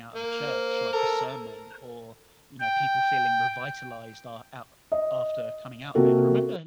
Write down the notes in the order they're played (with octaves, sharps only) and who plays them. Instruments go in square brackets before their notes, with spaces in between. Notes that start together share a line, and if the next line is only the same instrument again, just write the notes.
[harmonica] A#3
[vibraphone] C5
[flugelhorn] A4 [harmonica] A#4
[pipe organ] G5
[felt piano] D#5
C3 A#3 C4 F#4 A4